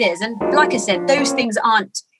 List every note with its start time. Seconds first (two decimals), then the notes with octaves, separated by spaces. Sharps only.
0.03 A#5
0.23 A5
0.41 F#3 G#3 A#3 D4 D#4 F4
0.92 F3 D4
1.17 A#3 C4 C#4 C#5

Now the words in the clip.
is. And like i said those things aren't